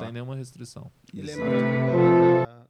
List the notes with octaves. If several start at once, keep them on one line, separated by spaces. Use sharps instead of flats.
C3 A3 B4
C3 F3 A4